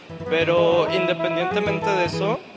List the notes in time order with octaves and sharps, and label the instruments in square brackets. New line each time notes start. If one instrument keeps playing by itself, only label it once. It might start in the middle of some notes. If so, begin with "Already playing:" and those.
[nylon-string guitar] E3
E3
[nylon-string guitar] F#3 [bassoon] B3
[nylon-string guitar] D#3
[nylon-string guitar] E3 [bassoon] G#3
[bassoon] F#3
[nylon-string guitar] D#3
[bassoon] G#3
[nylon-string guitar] E3 [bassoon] E4
[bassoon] E4
E4
F#4
[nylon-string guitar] F#3 [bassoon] G#4
[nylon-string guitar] E3
[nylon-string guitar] E3 [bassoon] A4
[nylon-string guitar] D#3
[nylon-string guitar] E3 [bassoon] G#4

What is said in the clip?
Pero independientemente de eso,